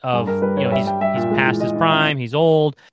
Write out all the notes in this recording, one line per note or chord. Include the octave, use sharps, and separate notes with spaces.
G2 G#4
G2 A#4
G3 B4
G2 C#5
G3 E5
G3 G5
G3 E5
A#2
G#3
E3
G#3 D#5
E3
C#4 E5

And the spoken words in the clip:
Of you know, he's he's past his prime, he's old,